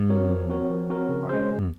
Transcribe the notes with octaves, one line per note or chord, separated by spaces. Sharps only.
C4 F#4 A#4 C#5
F3
C4 F#4 A#4 C#5
F3
C4 F#4 A#4 C#5
C#3
G#3 C#4 G#4 C5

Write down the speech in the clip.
うん。はい、